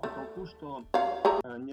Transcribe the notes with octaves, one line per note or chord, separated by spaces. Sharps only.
A3
C#5 F5
A3 G#4 A#5